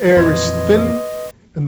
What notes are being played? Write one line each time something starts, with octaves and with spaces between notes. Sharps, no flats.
F2 A#2 E3 B4 D#5 C6 G#6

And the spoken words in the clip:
air is thin and